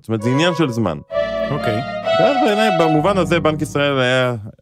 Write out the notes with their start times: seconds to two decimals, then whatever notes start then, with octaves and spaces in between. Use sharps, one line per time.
0.22 B4 C#5
1.13 A1 A2 F#3 D5 E5
1.59 D#5 F5
2.05 E5 F#5
2.51 E5 F#5
2.96 A1 G2 D#3 F#3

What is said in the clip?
זאת אומרת, זה עניין של זמן. אוקיי. ואז בעיניי, במובן הזה, בנק ישראל היה